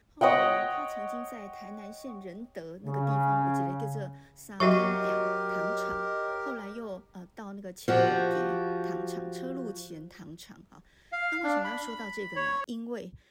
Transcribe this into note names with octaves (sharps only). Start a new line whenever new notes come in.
C#5 D#5 F#5 G5
C#3
F#3 F#4 G4 A#4 C#5 D#5 E5 C#6
F3 F#4 G4
F5
D4
B5
C#5